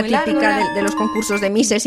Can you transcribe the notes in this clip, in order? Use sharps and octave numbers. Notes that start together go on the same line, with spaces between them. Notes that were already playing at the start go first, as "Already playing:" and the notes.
D5
D#4
A6
A#5
D#4
C6
C7
D7